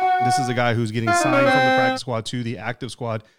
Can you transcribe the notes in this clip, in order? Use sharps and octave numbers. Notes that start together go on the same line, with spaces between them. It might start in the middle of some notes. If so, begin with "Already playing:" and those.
Already playing: F#4
F4
D#4
C#4
C4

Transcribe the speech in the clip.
This is a guy who's getting signed from the practice squad to the active squad.